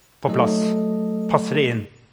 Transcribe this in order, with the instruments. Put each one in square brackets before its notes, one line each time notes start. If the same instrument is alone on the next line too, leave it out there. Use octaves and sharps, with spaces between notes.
[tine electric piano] F#3 A3 D#4 A4 D#5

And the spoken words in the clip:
på plass? Passer det inn?'